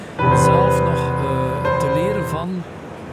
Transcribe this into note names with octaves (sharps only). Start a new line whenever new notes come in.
E2 C3 E3 B4
C5
B4
C5